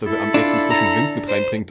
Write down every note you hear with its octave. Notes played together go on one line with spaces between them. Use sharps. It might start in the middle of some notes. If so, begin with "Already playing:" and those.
E4 A4
D4 F4
A#5
C5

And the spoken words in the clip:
da so am ehesten frischen Wind mit reinbringt